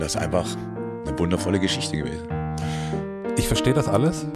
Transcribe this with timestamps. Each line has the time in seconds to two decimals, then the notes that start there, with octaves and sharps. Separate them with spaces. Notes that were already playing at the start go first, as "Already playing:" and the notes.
Already playing: D4 G4
0.14 A2
0.44 F3
0.76 A#3
1.07 D#4
1.37 G2
1.69 D#3
2.00 A#3
2.30 D#2
2.62 D#2
2.93 G3
3.25 A#3
3.56 D#4
3.86 D#3
4.17 D3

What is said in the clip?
Das ist einfach eine wundervolle Geschichte gewesen. Ich verstehe das alles.